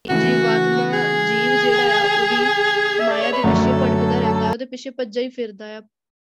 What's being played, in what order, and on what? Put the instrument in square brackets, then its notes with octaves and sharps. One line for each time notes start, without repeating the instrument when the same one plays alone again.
[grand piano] C#3 E3 A3 [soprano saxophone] F#4
[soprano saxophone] G#4
E5
D5
C#5
B4
[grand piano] F#2 D3 A3 C#4 [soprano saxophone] A4